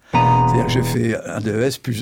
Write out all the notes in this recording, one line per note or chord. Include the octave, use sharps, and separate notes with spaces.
E1 A#3 B3 A#5 D#7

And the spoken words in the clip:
C'est-à-dire que j'ai fait un DES,